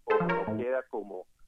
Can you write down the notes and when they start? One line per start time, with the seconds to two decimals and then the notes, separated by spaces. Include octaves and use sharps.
0.10 A4 C5
0.20 F3
0.29 A#4 C#5
0.47 A2